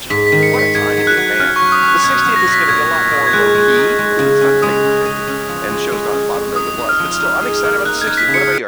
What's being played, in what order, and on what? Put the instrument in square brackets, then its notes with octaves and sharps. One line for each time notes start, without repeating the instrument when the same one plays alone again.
[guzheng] G#2 [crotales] B6
[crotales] B6
[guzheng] D#3
[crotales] C#7
[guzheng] D#3
[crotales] B6
[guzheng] G#2 [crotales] G#6
[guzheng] F#3
[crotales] F#6
[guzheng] F#3
[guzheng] C#4 [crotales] F6
[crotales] C#6
[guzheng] F#3
[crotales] D#6
[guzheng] C#4
[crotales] F#6
[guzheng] B2 [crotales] G#6
[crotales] G#6
[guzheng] F#3
[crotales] A#6
[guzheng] B2
[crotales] B6
[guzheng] A#2 [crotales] G#6
[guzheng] D#4
A#2
[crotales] G#6
[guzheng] G#3 [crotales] F#6
[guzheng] G#3
D#4
G#3
C#3
C#4
[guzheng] G#3 [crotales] D#6
[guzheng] C#4
G#4
C#4
F3
G#3
G#3
C#4
F2
[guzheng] D#4 [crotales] D#6
[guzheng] D#4
[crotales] F6
[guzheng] F3
D#4
G#4
A#3
[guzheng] D#4 [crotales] F#6
[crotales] G#6
[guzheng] D#4
[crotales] B6
[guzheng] C#3
[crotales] C#7